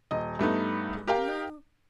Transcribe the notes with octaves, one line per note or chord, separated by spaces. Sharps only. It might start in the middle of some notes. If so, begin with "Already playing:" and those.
D#1 D#5
G2 A3 B3 D#4
G4 A#4 F5 G5